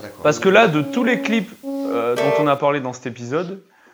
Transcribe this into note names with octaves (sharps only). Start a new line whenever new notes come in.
A#2
C#4
C#4
G3 A3 A#4